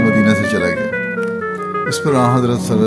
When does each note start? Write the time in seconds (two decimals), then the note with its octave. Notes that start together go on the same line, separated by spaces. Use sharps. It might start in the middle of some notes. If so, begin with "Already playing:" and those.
Already playing: E2 C#3 F3 G#3 C#4 C#5
0.43 A#2 F#3 A3 D5
0.60 C#5
0.76 C5
0.92 B4
1.17 A#4
1.41 F#2 D#3 F#3 A4
1.58 G#4
1.74 G#4
1.86 B4
1.91 A#4
2.07 G4
2.15 G#4
2.39 F#2 D#3 F#3 A#3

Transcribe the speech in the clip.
مدینہ سے چلا گیا۔ اس پر آ حضرت صلی اللہ